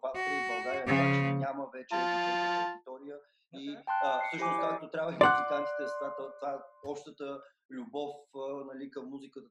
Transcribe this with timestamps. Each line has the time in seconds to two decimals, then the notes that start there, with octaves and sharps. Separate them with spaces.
0.16 F#4
0.87 C#3 F3
1.93 F4 A5
3.87 G5 A5 C6 F#6
4.21 C7 C#7
4.39 E4 G4 C5 G#5 D6
4.59 D5
5.21 D5 F#5 C6 D6 F#6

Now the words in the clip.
Австрия и в България е това, че няма вече educated аудитория и Ага. а, всъщност както трябва и музикантите с това, това общата любов а, нали, към музиката,